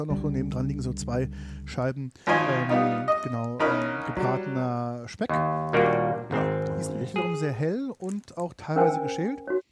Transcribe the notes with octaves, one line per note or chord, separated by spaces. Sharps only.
C#2 D3 G3
G#1 F3 D#4 C5 G#5 C6
G3 B3 D#4 F4
D#5
A1 C#4 D#4 A#4 B5
F#3 G3
D#2
D#2 A#2 G3 A#3 D4 F#4
G#1 G#2 C4
G#4
C#4 A#4 C5 G5 G#5
F#4 C#5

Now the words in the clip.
da noch so nebendran liegen so zwei Scheiben, ähm, genau, ähm, gebratener Speck. Ja, Die ist riechen. wiederum sehr hell und auch teilweise geschält.